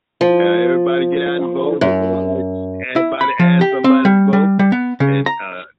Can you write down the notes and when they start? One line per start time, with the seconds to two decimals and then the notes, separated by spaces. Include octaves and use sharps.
0.21 F3
1.81 F#2
2.96 E4
3.21 B5
3.39 F3
3.61 G4
3.84 C4
4.05 G3
4.33 G3
4.59 G3
4.72 B3
5.00 C#3
5.26 A#5